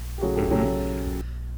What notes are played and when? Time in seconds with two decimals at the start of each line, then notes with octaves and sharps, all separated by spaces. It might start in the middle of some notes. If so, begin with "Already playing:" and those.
0.18 G4
0.21 C#3 F#3 A3 F#4 G#4
0.36 G4 A4
0.50 C#3 F#3 A3 G4 A4